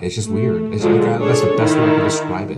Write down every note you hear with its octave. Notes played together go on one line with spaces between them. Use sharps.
A3
D3 F3 F#3 G#3
D4 G#4 A4 C#5
D#3 E4